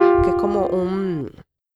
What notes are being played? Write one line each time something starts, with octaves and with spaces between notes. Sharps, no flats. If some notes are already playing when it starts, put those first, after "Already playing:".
Already playing: F4 G4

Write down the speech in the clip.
que es como un,